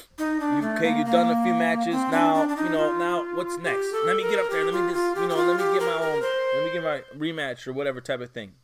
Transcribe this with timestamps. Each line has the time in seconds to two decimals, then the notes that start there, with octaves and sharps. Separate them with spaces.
0.18 D#4
0.40 D4
0.62 A3
0.83 A#3
1.05 A#3
1.91 C4
2.13 D4
2.34 D4
2.48 D4
2.57 D#4
2.78 F4
3.64 G4
3.92 A4
4.21 A#4
4.50 G4
4.72 F4
4.94 F4
5.15 G4
5.30 G4
5.36 F4
5.58 G4
5.80 A#4
6.01 A#4
6.22 C5